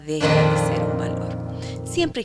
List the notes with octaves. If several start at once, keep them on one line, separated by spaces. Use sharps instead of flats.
F2 A#2 D#3 F3 D4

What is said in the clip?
deja de ser un valor. Siempre